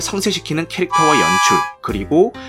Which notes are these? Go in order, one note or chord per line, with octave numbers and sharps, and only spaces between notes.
G#5 B5 D6